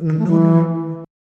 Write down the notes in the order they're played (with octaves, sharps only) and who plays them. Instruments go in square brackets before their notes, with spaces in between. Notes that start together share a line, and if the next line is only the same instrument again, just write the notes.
[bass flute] D3
A3
E3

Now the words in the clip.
No, no, no, no, no.